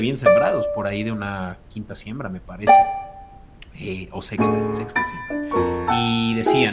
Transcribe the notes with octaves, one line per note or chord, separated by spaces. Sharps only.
D5
D5 G5
A1 D2 A3 G#4 C#6 D#7
B5 A6 D7
D4
F2 A#4 C#6
F#5 G5 A5 E6
E4 F#4 G#4 G5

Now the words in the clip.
bien sembrados, por ahí de una quinta siembra, me parece, eh, o sexta, sexta siembra. Y decía,